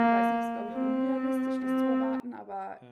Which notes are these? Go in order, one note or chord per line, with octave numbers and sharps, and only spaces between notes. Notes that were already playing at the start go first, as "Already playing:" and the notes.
Already playing: A#3
C4
C4